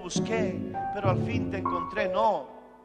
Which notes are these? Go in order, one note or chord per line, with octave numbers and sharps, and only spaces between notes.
F#3
G#1
G5
D2
F2
C#6
C#5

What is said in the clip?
busqué, pero al fin te encontré. No,